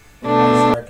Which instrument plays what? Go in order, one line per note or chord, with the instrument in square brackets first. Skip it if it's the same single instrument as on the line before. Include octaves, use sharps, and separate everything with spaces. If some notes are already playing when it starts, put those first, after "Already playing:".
[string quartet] B2 A3 D4